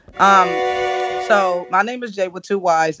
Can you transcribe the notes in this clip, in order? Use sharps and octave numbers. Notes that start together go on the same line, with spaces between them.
F#4 B4 D5 F5 F#5